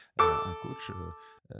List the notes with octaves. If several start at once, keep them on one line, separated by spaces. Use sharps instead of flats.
A4 D6